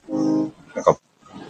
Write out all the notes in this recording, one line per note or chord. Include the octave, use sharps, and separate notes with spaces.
C3 D#3 G#3 C4 D#4